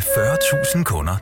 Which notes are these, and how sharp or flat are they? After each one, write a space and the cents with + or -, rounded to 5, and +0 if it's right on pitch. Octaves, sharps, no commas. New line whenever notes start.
C#5 -20